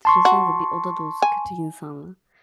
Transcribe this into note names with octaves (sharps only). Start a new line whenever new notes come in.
A5 C6 C#6
F#4
G#5